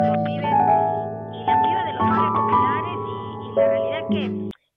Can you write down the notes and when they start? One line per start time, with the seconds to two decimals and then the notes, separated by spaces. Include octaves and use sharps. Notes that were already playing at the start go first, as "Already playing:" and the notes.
Already playing: A2 E3 D5 F#5
0.44 A5
0.52 G#5
0.60 F#5
0.67 E5 G#5
1.48 F#5 A5
2.00 A2 F#3 A5 C#6
2.10 E6
2.17 B5 D6
2.35 A5 C#6
2.52 B5 D6
3.57 C#5 E5
4.09 G#2 F#3